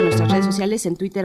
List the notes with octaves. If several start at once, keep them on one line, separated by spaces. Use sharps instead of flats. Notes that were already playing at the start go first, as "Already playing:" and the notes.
Already playing: A4 C#5
A2
G3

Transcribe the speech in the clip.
a nuestras redes sociales en Twitter,